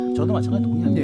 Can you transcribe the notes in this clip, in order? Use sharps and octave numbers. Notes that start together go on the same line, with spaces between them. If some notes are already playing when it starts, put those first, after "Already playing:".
Already playing: B3 F#4
G#2
A#3
C#4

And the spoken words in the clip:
저도 마찬가지 동의합니다.